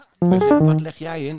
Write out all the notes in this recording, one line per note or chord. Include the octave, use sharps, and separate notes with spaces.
F3
F#3
G#4
D4
D#3